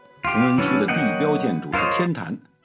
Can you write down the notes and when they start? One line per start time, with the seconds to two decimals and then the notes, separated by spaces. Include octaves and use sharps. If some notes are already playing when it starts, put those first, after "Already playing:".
0.25 F4 G4
0.58 E3 F#3 C#4 D4
0.88 F#3 A#3 D#5 F#5 G5
1.74 F4 A#4 C5 C#5 D#5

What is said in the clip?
崇文区的地标建筑是天坛，